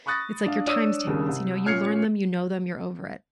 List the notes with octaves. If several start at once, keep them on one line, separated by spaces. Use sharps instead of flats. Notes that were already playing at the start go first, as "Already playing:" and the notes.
B5 C#6 D#6 F#6 A6 A#6
D4 F5
D4 C#5 D5 D#6 E6 D#7
D#2 C#3 G3 D4 A#4
C2
A#2 C#4 F6 G#6 C7 C#7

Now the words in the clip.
it's like your times tables. You know, you learn them, you know them, you're over it.